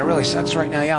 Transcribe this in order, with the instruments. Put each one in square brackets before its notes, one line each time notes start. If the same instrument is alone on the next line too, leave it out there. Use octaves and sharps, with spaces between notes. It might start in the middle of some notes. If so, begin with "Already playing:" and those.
[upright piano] E1 C#2 G2 C#3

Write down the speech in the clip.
it really sucks right now. Yeah,